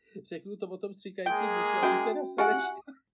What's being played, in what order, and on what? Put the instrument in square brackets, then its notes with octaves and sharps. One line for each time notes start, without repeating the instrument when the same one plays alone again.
[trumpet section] G#3 A#3 G#4 [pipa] G5
[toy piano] C#4 F#4 E5 [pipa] G5
[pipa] F4 [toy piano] G4 E5 G#5 [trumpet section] F#5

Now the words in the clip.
řeknu to o tom stříkajícím bursu a ty se nasereš tak,